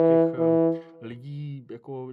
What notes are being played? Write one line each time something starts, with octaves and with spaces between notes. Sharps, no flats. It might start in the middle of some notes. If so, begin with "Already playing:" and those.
Already playing: E3
E3